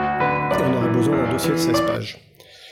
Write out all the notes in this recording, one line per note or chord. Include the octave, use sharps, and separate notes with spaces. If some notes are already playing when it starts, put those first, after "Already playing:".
Already playing: D2 F#4
D3 B4
F#2 D5
E3
E2
E3
D5